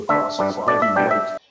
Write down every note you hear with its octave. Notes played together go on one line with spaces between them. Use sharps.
D3 A3 D4 E5
G2 G3 D4
B2 A3 D4 D5
E5
B2 G3 D4 G5
E5